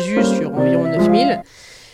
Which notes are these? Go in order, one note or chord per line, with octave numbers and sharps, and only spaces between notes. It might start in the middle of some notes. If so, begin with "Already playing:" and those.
Already playing: C5
G3 A#3 C#4
C3 D5
E5
F3 G#3
F5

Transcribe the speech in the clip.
juges sur environ 9000.